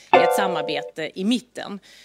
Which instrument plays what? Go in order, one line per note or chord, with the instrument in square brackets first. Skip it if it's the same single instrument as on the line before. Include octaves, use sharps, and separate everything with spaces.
[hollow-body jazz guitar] B4 C5 D5 F5 F#5 A5